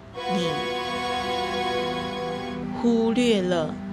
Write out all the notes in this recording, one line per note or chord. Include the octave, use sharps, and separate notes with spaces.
B3 F4 F#4 B4 C#6 G#6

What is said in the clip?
你忽略了